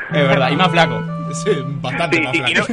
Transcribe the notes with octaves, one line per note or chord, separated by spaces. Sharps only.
E3 G4
A4 B4 F#6
D5
C#4